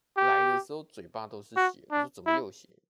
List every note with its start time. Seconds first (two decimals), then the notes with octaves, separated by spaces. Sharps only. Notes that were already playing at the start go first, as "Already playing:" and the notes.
0.17 G4
1.56 F#4
1.92 D4
2.26 E4